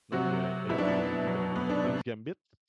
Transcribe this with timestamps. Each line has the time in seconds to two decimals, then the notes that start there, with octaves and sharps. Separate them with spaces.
0.12 C3 F#3 F#4
0.69 B2 F#3 E4
0.78 D4
0.88 B3
1.27 B2 F#3
1.56 B3
1.70 D4
1.84 C3